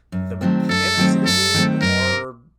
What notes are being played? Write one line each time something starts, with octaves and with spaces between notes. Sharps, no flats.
F#2
D#3 F#3 A3 C4
F#2 A4
D#3 F#3 A3 C4
F#2 A4
D#3 F#3 A3 C4
F#2 A#4